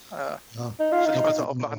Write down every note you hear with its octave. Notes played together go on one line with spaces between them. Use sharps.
D#4
F4
D#4